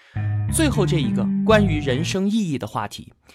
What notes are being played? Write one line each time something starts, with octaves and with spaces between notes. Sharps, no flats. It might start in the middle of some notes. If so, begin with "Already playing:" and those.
G#2
C#2
D3
G3
G#1
A#2